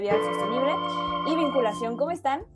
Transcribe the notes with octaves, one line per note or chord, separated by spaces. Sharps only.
F3 D4 A4 B4 D5 F5 C6 C#6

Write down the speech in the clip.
Vial Sostenible y Vinculación. ¿Cómo están?